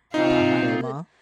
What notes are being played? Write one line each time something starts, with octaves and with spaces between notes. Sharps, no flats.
C3 C4 D#4 F4